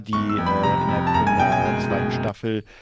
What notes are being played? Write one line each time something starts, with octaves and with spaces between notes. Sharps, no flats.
G1 C#6
E6
F2
B5
C3 A#5
F2
A5
F#1 A#5
G#5
B2 G5
G#5
G#3
B2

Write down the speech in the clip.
die äh, in, der, in der zweiten Staffel,